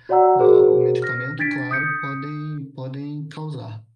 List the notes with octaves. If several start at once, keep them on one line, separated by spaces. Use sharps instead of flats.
F#4 C#5 D5 F#5 A#5 E6
F#4 G#4 A#4 C5
F6 A#6
D4 G#6 A6 B6 D7
D#6 G6 C#7